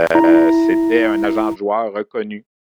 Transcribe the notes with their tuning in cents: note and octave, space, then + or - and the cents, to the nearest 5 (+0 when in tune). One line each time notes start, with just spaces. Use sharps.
E4 +0 A#5 +0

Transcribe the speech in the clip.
C'était un agent de joueur reconnu.